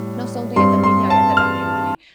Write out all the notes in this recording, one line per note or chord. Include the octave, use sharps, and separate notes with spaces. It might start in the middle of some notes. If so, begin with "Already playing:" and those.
Already playing: A2 G3
G2 G3 C4 C6
C6
A5
F6